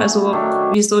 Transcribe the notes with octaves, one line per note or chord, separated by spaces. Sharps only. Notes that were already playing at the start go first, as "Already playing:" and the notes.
Already playing: F#3 A3 C#4 F#4
D#3 F#3 A3 D4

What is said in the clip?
also wieso